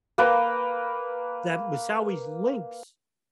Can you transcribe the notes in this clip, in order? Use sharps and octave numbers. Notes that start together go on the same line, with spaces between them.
A#3 B4 G5 A#5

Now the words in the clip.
that Moussaoui's links